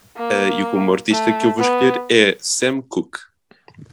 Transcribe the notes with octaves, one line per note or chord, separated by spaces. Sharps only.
A#3
A3
B3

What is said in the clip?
Eh, e o como artista que eu vou escolher é Sam Cooke.